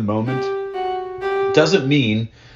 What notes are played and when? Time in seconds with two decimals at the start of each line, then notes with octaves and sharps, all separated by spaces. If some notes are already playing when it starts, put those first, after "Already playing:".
0.27 G4
0.74 F#4
1.21 G4